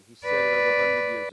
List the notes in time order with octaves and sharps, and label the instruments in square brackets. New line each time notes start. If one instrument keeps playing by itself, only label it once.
[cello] B4 D5